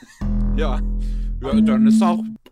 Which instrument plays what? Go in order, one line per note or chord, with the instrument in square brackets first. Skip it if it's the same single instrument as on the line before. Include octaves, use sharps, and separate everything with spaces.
[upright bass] E1
A3